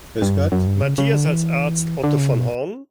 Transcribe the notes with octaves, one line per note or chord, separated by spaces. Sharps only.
G2
F#2
F#2
G2
C#3
C#3
D3
E3
D3
C#3
B2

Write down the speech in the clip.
Grüß Gott. Matthias als Arzt Otto von Horn.